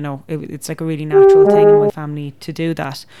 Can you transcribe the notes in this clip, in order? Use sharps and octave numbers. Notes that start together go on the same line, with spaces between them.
G4
G#3